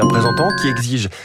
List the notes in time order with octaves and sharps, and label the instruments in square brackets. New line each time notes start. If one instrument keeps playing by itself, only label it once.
[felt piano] C#3 F#3 A#3 C#4 F4 [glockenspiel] C6
[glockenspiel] F#6
G6
G6
G#6
A6